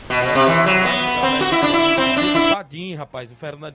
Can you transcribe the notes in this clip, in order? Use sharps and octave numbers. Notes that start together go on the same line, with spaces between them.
B2
B2
C3
E3
F#3
B3
C4
F#4
E4
D4
E4
C4
D4
E4